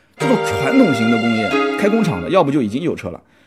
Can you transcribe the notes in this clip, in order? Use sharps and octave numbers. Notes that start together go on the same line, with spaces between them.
D#3 G3 A#4 F5
C#4 D#4 G#4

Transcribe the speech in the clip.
这种传统型的工业开工厂的，要不就已经有车了，